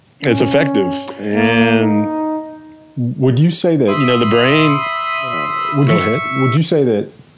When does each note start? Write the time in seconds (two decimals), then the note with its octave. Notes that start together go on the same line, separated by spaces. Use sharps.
0.23 C#4
1.34 A#3
1.81 D#4
3.88 E5 B5 C6 D#6
5.88 E5 C#6